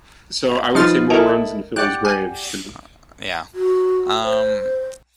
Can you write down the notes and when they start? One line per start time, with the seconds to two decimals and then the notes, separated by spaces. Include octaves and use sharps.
0.75 F3 D#4 F4 B4 F6 A6
1.10 E4 A4 A#4 D#5
1.76 G4 D5 F#5 F#6
2.05 G#5
3.55 F#4
4.24 C5